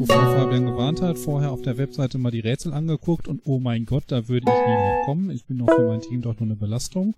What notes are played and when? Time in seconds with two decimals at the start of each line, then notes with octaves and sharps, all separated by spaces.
0.09 B2 F#4 C#5
4.47 B3 G#5 A5
5.68 E4 B4